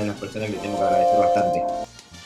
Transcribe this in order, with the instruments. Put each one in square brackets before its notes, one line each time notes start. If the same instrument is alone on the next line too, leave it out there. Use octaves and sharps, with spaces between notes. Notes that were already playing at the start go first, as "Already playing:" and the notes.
[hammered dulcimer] D3 F3 F4 C#5
C5
C6
A3 E4 F#4